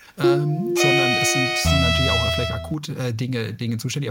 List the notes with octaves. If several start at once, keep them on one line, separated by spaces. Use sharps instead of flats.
F4
D#5 F#5
E2 E5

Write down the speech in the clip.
ähm, sondern es sind, sind natürlich auch vielleicht akut äh, Dinge, Dinge zuständig.